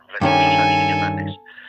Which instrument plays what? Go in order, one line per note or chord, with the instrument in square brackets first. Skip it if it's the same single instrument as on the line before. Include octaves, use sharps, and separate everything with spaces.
[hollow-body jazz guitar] G2 D#3 C#4 [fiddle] A4 G#5